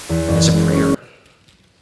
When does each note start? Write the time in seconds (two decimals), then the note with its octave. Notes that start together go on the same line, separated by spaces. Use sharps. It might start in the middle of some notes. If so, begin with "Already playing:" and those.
0.09 E2
0.28 F#1
0.53 G#3
0.74 C#4